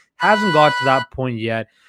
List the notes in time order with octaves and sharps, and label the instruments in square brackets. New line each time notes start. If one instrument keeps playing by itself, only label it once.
[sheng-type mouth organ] B5 F#6